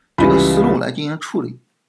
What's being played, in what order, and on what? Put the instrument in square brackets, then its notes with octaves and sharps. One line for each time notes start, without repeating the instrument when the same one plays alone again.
[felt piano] C#2 C#3 E3 G3 B5